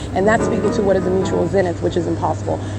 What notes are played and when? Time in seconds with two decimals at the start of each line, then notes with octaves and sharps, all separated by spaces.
0.22 F3 A3 C#5
0.39 F#2 D3 G#3
0.63 A#3 B3 D#4
0.97 B1 D#4
1.22 E3 G3